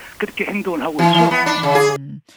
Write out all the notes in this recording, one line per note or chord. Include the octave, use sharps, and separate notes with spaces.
E3
E3
B3
D4
C#3
G#4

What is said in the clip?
그렇게 행동을 하고 있죠. 음.